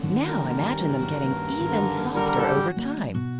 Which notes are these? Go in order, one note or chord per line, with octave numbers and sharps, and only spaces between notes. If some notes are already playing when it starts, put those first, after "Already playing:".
Already playing: D3
G3 A#4
G2
G2
D3
G3 A#4
A#4
A4
G4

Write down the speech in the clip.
Now imagine them getting even softer over time.